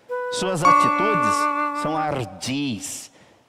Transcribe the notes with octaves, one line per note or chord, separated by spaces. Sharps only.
B4
D4 C#6